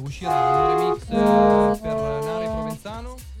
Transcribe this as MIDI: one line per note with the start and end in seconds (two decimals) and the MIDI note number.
0.24 0.92 65
0.24 0.92 66
0.24 0.92 68
1.10 1.73 56
1.10 1.73 58
1.81 2.71 57